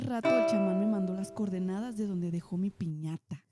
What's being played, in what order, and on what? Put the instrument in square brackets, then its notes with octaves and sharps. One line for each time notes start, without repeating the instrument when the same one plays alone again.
[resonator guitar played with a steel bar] G3 E4